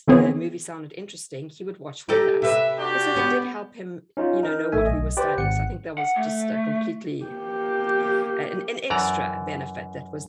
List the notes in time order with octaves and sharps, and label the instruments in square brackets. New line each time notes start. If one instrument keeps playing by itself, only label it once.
[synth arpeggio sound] D3 E3 B3 C4 G#4 C#5
[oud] D#4 G4 A4
[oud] C3 B4 [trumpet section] E5
[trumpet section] D4 F#4 G4
[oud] B3
[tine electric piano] C#4 D#4 F4
D#4 A#4
A1 A3 E5 G#5
B1 D#5
G4 B4 C5 D5 G5
G#1 F#5 C#7
[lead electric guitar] F#5
A3
[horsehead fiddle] A#3 G4
[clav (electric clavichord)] F#2 E3 D5 A#5